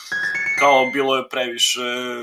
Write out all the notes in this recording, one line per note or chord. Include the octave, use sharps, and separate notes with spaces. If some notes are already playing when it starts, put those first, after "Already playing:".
G#6
A6
C#7
C#7
C7